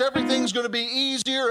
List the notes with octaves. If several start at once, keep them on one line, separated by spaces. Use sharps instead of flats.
B3 D#4 F4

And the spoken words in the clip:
Everything's going to be easier.